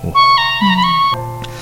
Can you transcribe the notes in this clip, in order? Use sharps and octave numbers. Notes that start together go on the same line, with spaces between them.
C#6
A#5
B5
A#5
B5
C#6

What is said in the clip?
うん、